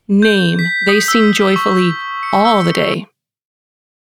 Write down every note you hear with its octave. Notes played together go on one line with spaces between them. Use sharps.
G6
B6
D#6
E6
C#6
C#7
E6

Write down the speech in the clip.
name they sing joyfully all the day.